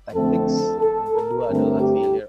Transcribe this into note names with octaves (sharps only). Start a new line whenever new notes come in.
F2 D3 A3 C4 A4
A4
A#4
G2 D3 A3 C4
G4